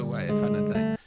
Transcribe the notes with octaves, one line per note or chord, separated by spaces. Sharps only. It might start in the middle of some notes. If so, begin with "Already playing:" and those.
Already playing: G2 D3 G3
G#3
A3